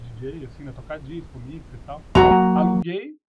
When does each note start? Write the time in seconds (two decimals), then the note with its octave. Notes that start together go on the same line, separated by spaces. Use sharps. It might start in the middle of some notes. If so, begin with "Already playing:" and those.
2.15 E1 B1 E2 F#4 A#5
2.31 F#3 A#3